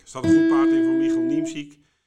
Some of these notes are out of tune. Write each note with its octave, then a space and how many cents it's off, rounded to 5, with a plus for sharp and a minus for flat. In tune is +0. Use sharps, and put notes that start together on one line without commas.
E4 -10